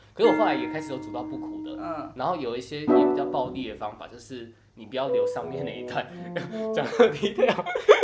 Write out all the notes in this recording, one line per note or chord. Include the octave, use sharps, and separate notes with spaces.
D#4 C7
B3 D4 F#4 E5
B4
E2
B2
F3
A3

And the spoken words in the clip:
可是我后来也开始有煮到不苦的。嗯。Uh, 然后有一些也比较暴力的方法，就是你不要留上面那一段，讲到低调，